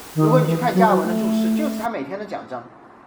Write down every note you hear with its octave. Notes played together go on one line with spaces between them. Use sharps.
D#3
E3
F#3
A3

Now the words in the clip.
如果你去看加尔文的注释，就是他每天的讲章，